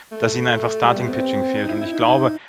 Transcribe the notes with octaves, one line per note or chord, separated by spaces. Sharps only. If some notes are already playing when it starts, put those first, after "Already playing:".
A3
G3
B3
C4
D#4
E4
E4
D#4